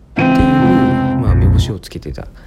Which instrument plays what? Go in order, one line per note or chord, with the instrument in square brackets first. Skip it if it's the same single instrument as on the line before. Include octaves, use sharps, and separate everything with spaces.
[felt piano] C#2 E3 D#7 [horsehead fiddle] C4
[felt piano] F1 C#2
[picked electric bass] A#1 F2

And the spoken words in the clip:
ていう、まあ、目星をつけてた。